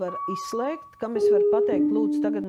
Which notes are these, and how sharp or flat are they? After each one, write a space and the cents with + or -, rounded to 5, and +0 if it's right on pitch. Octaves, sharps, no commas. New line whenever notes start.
C#6 +30
G#4 -15
D4 +15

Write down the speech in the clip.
varu izslēgt, kam es varu pateikt, lūdzu, tagad